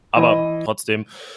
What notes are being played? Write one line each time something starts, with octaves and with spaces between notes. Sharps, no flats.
E3 D#5